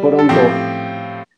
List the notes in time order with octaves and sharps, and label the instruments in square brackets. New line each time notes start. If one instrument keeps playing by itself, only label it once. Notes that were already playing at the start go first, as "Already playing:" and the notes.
Already playing: [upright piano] G3
A4
A2 F3 C4 G4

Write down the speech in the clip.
pronto.